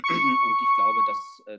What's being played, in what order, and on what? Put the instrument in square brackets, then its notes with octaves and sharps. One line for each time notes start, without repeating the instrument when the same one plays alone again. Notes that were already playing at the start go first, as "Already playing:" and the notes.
[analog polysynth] C#6